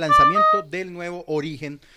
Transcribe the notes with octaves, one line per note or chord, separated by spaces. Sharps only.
D5
D#5